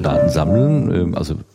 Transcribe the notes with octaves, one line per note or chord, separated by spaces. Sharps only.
C3 D5
G3 D5
D2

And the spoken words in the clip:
Daten sammeln, äh, also